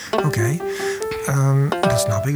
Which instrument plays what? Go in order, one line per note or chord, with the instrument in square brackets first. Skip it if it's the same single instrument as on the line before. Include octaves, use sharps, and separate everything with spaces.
[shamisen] A3
[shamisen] G3 [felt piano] G4
[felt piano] F4
G4
G4
A4
[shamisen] F3
[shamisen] G3 [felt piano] E5
[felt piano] D5
E5